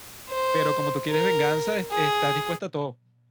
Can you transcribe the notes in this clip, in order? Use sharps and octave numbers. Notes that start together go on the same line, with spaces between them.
C5
A#4
G#4